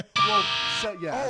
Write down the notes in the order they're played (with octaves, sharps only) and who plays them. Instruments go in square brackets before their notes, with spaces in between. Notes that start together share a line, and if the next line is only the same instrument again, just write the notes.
[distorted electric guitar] E4 A#4 [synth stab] D6